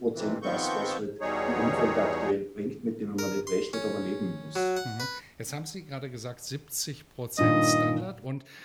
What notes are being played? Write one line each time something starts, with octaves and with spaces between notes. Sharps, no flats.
F2 C3 E3
D#3 F3 B3 C4 C#6 G6
E2 B2 G3 D#4 G#4 C#5
A#4
C6
C#4
F#3
F#5
B4
G2 A#2 D#3 D#5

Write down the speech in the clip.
Prozent das, was halt die Umwelt aktuell bringt, mit dem man nicht rechnet, aber leben muss. Mhm. Jetzt haben Sie gerade gesagt 70 Prozent Standard und